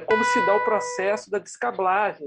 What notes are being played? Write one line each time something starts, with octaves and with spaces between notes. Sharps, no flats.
B4